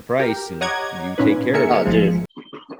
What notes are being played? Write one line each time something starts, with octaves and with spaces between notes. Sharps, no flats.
G4 A#4
C#5 D#5 F#5 A#5 D6 G#6
A#2 C#4 D#4 B4
A#3 G#4 A#4 E5 G#5 C#7
G#1 F3 G#3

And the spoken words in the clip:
price and you take care of Oh, it Oh, dude,